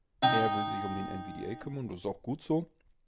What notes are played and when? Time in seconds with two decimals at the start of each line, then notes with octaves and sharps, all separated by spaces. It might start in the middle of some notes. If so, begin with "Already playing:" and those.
0.23 D#4 G5